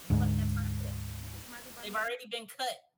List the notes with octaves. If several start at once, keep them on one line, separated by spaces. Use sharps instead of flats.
D2 G#2